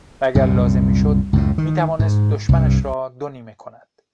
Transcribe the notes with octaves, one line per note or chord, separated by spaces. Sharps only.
C2 F#2 A#2
C#2 F#2 A2
D#3
G#2
C2 G2